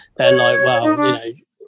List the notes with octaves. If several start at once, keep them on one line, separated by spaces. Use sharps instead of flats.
C#5
D#4
D4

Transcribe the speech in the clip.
they're like, well, you know,